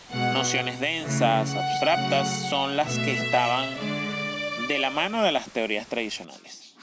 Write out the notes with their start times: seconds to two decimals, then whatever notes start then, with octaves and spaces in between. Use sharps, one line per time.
0.11 B2 G#3 F#5
1.02 C#3 E3 A3
1.47 F#5
1.93 C#3 F#3 A3
2.84 B2 A3 E5
3.75 D3 G#3 D5